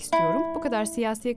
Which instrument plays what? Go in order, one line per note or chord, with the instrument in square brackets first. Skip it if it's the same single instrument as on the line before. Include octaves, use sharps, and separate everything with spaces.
[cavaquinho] E4